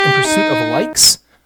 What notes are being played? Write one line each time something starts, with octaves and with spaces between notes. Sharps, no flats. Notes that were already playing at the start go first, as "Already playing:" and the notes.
Already playing: G4
D#4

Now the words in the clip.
in pursuit of likes,